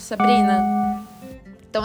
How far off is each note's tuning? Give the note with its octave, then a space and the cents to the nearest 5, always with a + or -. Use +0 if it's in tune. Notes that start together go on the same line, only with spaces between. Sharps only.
G#3 +0 F#5 +0 D6 +0